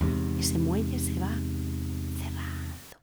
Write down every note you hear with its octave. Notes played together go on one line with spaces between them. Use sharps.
E2 G#2 C3